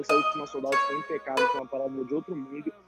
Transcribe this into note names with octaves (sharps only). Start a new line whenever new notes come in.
D#5
C#5
B4